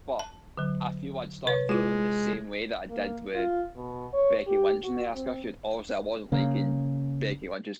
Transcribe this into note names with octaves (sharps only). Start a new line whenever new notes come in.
A5
D3 F#3
C3 B4 C#5
G#3 E4 F4
A#3
F4
B2
C#5
G4
F#4
C4
C#3 A#3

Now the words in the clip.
but I feel I'd start feeling the same way that I did with Becky Lynch in the Asuka feud. Obviously, I wasn't liking Becky Lynch's